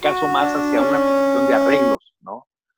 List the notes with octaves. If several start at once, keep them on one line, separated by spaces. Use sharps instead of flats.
F#4
D4
C#4